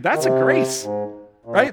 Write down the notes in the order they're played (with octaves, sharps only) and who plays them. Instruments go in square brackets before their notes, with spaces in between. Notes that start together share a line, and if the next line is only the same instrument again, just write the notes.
[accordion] D#3
C3
G#2
A#2